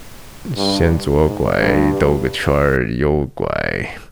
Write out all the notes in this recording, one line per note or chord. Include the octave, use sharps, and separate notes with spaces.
G2
G#2
G2